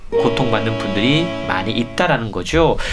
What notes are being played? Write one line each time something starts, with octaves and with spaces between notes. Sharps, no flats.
A2 C#4 E4 A#4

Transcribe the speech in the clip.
고통받는 분들이 많이 있다라는 거죠.